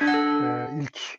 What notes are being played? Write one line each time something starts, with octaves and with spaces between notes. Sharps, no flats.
D4
F#5
A4